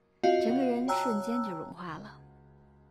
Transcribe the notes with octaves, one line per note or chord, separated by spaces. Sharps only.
C4 F4 F#4 D#5 F5
C#5 G5 A5 A#5 E6 F#6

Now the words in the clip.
整个人瞬间就融化了。